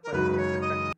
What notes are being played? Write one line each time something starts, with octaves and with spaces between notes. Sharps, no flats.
A#4
F#2 C#3 G#3 D#4 F#4 B4
B4
C#5
D#5